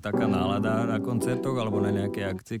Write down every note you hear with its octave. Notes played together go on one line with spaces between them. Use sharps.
B2 G3 C#4
B2 G3 C#4
F#3 B3 E4 G4
F#3 B3 E4 G4
F#3